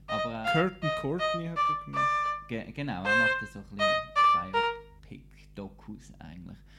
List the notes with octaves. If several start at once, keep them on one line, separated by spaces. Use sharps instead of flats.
D#5
F5
D#5
D#5
D5
D5
C5
D#5
D5
A#4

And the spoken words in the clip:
Aber äh, Curtin Courtney hat er gemacht. Ge genau, er macht so ein bisschen Biopic-Dokus eigentlich.